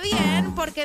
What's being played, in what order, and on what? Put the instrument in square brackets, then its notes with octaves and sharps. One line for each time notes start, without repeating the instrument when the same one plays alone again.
[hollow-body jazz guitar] A2
G2
F#2